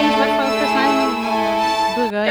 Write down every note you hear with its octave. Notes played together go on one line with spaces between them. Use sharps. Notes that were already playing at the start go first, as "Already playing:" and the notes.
Already playing: A3 D4 A4
A3 E4 G#4 E6
E6
A3 E4 A4 G#5
A5